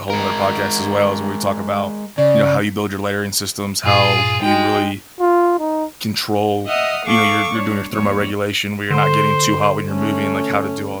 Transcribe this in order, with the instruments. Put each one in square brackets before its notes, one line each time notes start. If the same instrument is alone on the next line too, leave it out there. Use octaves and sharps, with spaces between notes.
[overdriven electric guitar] G#3 A#4
[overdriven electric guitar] C#3 [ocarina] D5
[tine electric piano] G2 A#2 [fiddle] F4 G#4
[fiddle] G#3 G5 [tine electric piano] D#4 F#4
[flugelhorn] F4
D#4
[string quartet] D#5 E5 F#5 D#6 F6
A4 F5 C#6 D6
G3 D4 C#5
E2 G3 A#3 C#5
[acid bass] D3 [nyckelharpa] C5
[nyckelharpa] A3 C#4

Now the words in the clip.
whole other podcast as well, as where we talk about you know how you build your layering systems, how you really control. You know, you're you're doing your thermoregulation where you're not getting too hot when you're moving, like how to do all